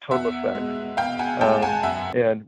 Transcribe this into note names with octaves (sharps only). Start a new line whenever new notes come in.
E2 E5 F#5
B2 G#3
E2 F5 G5
F#5 G#5
B2 G#3 G5 A5
F#5 G#5
F#2 E5 F#5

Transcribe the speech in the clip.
total effects, um, and